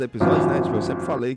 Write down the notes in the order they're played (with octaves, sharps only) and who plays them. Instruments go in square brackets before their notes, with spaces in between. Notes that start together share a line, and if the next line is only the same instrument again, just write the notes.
[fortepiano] G#1 F#2 F3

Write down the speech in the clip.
episódios, né? Tipo, eu sempre falei